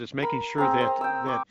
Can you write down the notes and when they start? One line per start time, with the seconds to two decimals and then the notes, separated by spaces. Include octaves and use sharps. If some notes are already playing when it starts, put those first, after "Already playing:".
0.22 A#4 B5
0.58 C4 G#4 A#5
0.81 C4
1.01 G5 E6
1.26 C#6 D6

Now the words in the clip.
It's making sure that that